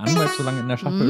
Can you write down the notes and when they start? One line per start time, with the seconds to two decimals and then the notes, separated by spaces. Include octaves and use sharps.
0.06 E4
0.16 G#4
0.26 F#4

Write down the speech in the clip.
an, weil es so lange in der Schachtel